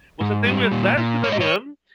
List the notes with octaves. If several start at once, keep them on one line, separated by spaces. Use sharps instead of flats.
G#2
G3
A#2
A#2
G#2 C#5
D#5
C#5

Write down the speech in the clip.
Você tem o exército iraniano